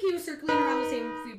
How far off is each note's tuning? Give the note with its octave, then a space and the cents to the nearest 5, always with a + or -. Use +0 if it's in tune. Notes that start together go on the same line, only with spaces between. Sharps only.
D#4 +0 B4 -30